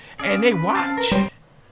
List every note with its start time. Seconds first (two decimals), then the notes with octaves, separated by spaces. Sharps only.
0.20 C#4 G#4 D5 F5
0.52 C#4 B4
0.75 C4 F5 A5
0.97 A#4 B4
1.11 G3 C5 C#5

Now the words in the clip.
And they watch.